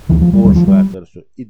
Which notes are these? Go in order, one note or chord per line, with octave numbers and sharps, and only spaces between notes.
D2 D3 E3
F3
G3
D2 D3 G3
F3
G3